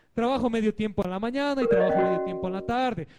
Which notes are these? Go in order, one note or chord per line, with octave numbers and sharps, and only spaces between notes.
A#4
D5
D#5
C#4
F#4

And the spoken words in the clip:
Trabajo medio tiempo en la mañana y trabajo medio tiempo en la tarde.